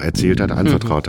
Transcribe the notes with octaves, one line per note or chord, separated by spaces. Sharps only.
F1 A#1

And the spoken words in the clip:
erzählt hatte, anvertraut